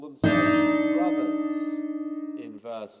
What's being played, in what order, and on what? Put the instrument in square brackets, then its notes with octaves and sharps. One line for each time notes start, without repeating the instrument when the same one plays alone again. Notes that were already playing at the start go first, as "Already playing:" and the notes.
[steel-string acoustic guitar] D4 D#4